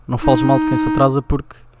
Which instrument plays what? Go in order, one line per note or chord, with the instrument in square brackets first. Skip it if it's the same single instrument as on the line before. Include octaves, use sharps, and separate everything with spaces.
[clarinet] D#4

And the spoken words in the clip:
Não fales mal de quem se atrasa porque